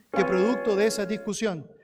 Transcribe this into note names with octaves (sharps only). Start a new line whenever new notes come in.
C4 C#4 F4 B4 F5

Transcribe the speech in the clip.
que producto de esa discusión,